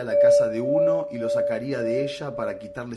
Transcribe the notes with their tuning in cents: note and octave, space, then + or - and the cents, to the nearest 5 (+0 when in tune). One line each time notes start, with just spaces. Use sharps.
D5 -30